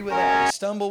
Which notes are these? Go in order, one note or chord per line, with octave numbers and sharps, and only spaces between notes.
G#3 C#4 F#4 A#4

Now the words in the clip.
with that? We stumble